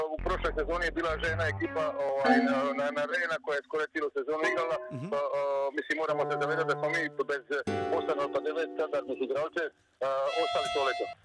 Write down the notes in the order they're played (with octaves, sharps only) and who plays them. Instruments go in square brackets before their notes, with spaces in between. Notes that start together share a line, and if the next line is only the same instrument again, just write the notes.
[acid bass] F1
A#1
G2
C#4
[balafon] B3 C4 A#4 D5 F5 G5
[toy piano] F#4 D#5 A5 C6
[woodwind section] D3
[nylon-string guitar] A#3 D4 F#4 G4 A4 B4
[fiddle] E5 F5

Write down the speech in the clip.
u prošloj sezoni je bila že jedna ekipa ovaj, na, na, na Rena koja je skoro cijelu sezonu igrala. Uh, uh, mislim, moramo se zavedati da smo mi bez 8 od 9 standardnih igralce uh, ostali to leto.